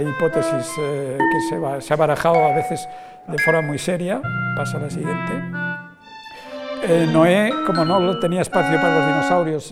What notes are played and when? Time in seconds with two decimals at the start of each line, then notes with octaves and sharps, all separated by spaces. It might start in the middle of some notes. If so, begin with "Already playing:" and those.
0.05 C5
0.32 E4
0.68 C6
1.20 E4
2.34 F#5
3.38 G#6 C7 D7
4.23 B2 D#3 F#3 F5
4.90 C3 F3
5.04 E4
5.53 D4
5.99 A5
6.40 C4 D5
6.83 D3 A#3 A#5 D6 G6
7.51 D#4 E6
7.75 C4 F#6
7.86 A#2 F#7
8.01 A#3
8.52 C#4 F#5 F6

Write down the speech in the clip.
hipótesis eh, que se, va, se ha barajado a veces de forma muy seria, Pasa a la siguiente. Eh, Noé, como no tenía espacio para los dinosaurios